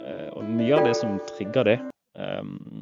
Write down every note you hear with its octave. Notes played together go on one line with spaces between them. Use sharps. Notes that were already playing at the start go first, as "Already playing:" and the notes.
Already playing: E4
E4
D4
D4 F4 A4 D5 G5
D4
D4
C4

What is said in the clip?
Og mye av det som trigger det